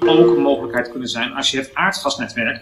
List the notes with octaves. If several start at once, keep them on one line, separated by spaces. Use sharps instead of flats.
F4 A#4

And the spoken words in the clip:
ook een mogelijkheid kunnen zijn als je het aardgasnetwerk